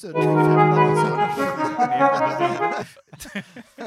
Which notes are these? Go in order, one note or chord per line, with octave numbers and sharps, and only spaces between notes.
D#3 G#3 D#4 F#4 B4
A#4
G#4
B4
A#4
G#4
C#4
D#4
B3
C#4
D#4
F4
G#4